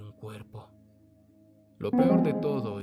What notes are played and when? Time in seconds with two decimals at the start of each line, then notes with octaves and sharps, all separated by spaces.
1.93 B3
1.99 C4
2.04 F3
2.10 G#3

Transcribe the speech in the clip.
un cuerpo. Lo peor de todo